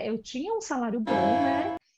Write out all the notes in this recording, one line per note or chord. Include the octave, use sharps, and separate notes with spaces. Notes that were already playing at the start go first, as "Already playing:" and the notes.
G#1 F#2 E4 C5 F5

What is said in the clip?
eu tinha um salário bom, né?